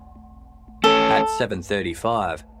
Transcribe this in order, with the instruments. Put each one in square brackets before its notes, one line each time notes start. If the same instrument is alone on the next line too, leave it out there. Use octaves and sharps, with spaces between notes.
[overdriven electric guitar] A3 C#4 [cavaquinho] A4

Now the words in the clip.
At 7:35,